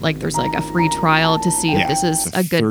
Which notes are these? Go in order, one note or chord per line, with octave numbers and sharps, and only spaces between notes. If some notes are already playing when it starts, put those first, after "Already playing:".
Already playing: G#1 G#2
A#5
A#5
A5
G5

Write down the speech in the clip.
Like there's like a free trial to see if yeah, this is a, a, good